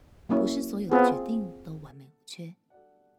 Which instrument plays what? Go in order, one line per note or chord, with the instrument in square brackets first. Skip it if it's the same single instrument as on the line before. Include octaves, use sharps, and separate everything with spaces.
[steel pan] F#3 A#3 C#4 E4
[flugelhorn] B3 [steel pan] C4 F4 G#4